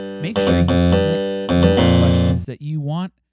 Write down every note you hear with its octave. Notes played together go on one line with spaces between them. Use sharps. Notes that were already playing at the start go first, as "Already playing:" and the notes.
Already playing: G2
G2
F2
F2
G2
F2
G2
F2 A#2